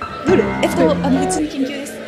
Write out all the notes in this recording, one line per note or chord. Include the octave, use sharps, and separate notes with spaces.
E6
C2
F2
F#4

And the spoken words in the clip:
どれ？えっとあの普通に研究です。